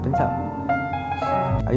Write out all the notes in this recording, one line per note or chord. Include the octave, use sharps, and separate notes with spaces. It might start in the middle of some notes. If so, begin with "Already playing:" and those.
Already playing: F#1 E2 C3 D#3 F#3
A5
G#1 F#2 C#3
G#5
G#5
C#5
C2 C3 F#3 D#5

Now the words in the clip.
pensado. Hay